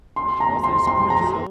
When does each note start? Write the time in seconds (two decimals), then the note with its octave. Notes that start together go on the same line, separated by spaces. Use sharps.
0.16 C6
0.40 A#5
0.64 C6
0.87 C6
1.10 A#5